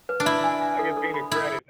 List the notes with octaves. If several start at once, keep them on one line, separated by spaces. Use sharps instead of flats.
B4
D4
E4 E5
G#5
E5
A4
A4
B5
E4 A4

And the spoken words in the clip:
I give Phoenix credit.